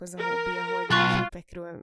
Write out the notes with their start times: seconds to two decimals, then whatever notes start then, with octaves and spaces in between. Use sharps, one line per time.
0.19 A#4
0.91 B1 F4 C#6 F#6 A6